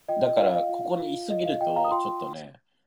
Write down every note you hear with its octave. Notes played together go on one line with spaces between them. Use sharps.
F4 D#5 G5
D#5
F4 F5
F5
F4
F4
F4 D#5
F5
F4 D#5 G5
F5 A#5
D#6
F4 G5 C6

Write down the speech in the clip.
だから、ここにいすぎると、ちょっとね、